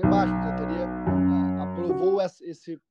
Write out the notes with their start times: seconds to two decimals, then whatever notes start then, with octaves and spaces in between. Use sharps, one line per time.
0.03 B1
1.07 F#2
1.89 F#4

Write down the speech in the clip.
embaixo, a diretoria uh, aprovou esse